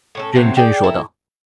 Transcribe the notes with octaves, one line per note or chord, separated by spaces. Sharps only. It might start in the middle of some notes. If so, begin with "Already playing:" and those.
A2 C#4 A4
C3 F#3 A3 C4
G#4 D5 G5
E4 A4 A#4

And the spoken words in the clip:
认真说道